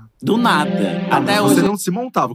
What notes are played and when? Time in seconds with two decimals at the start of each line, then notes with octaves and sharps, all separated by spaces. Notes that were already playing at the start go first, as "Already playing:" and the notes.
0.25 F3 G3
0.99 C4 D4
1.36 C#4